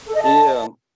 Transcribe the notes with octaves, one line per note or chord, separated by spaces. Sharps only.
A4
D#5
A5